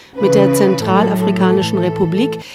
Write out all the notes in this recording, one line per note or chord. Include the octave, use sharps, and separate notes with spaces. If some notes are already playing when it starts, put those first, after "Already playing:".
C#3 E3 B4
A2 F#3 A4
A4
A2 E3